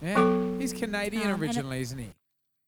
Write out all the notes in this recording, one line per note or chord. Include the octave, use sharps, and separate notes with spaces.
F#3 B3 A4 D6